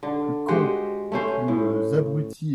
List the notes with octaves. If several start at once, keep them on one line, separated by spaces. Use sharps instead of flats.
D3
G#3 F#4 G4 C5
A3 C#4 C5
A2